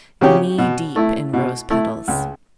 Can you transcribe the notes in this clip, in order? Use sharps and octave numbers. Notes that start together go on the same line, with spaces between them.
C#3 F#3 C#4 G4
B2
A3 E4
B2
A3 E4
C#2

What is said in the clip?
knee deep in rose petals.